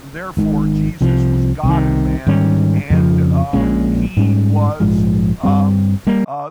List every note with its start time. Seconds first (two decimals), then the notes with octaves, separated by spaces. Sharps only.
0.37 G#1 G#2 D#3
1.01 C2 C3 F3
1.63 C2 C3 D#3
2.27 G#2 D#3 G3 C#4
2.90 F2 C#3 F3
3.53 A#1 A#2 G#3 C#4
4.17 G#2 G3 C#4
4.80 A#1 G#2 F3 G#3
5.44 G2 G3 C4
6.07 G3 A#3